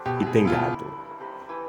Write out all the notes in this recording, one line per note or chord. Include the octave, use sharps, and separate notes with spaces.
B2 G4
B2
G#4
B2
B2 F4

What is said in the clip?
e tem gado.